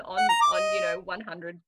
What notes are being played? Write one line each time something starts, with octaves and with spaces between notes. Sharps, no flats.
F#5
A#5
D6
D#5